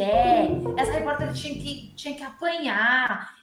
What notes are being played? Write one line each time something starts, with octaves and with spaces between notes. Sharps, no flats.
G1 C5
F4
D#4
F2 C3 F4
A#4
G1 A4
F2 C3
G1